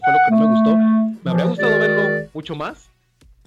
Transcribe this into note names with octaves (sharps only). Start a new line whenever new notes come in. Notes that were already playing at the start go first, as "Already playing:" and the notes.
F#5
A3
E3 F3
D#3 G#3 F#4 G#4 D5